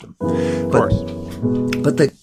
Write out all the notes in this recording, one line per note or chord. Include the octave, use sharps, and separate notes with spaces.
F#2 C#3 E3 B3 B4
A#4
B4
C#5
B2 G#3 B3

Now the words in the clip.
them. Of But- course. But the